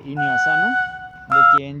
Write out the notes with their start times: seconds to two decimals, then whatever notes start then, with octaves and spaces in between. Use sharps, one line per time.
0.18 F#5
1.32 F5 E6